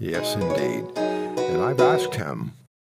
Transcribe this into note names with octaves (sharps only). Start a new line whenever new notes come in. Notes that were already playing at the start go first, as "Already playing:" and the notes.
B2 G#3 D#4 G#4
B4
C#5
F#4 B4
F#2 F#3 D#4 G#4
F#4 B4
F#2 F#3 F#4 B4